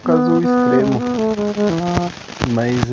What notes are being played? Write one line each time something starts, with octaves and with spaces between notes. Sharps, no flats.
B3
B3
G#3
B3
A3
G#3
G#3
E3
F3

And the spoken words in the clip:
caso extremo, mas